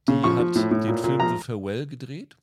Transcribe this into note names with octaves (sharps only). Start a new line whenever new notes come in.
C#3
F3 C#6
F3
A2
A2
A#2
A#2
F3 A#5